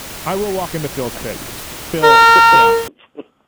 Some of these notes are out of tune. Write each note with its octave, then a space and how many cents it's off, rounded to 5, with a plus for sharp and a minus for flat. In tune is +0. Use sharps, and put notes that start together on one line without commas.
A#4 -25